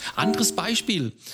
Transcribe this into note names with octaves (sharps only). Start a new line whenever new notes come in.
A3 D#4 G4 E5 F#5 A#5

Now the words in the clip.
Anderes Beispiel,